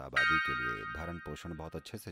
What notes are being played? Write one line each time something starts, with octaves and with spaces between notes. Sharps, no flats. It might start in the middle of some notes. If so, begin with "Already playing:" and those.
D#6 F6 G6 A#6 C#7